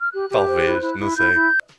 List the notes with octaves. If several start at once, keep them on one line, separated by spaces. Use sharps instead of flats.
F6
G4 F#6
G4
C5
E4
E4
E4
E4 G6
E4